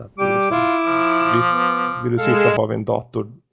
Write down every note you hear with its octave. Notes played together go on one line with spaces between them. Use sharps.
G3 D6
E4 F4
F3
B3
G#3 A4 F5 E7